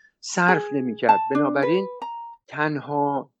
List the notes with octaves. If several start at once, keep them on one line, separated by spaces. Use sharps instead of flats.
G#4
A5
D4
B4
A#5